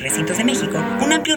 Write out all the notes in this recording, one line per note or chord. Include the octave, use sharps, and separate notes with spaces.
G#2
A#2
G3
G#2
G2 A#3